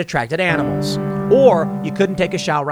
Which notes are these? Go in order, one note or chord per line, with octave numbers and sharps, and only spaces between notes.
C#2 D3 G3 G4